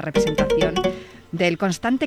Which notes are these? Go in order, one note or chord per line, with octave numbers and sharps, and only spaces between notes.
G3 A#4
A4
G3 C5
A#4
F#3 A4
F#4
F#3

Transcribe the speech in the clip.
representación del constante